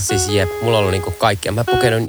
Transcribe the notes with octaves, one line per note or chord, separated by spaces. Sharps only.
F#4
G#4
F#4